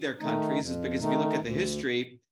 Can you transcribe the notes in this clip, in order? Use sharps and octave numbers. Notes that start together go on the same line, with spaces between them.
D#3 A3 D#4
F2
D#3 A3 D#4
D2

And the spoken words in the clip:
their countries is because if you look at the history,